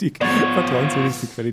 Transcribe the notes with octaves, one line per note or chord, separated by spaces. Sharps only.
G#2 F3 B3 C#5 D5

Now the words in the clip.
die vertrauenswürdigste Quelle,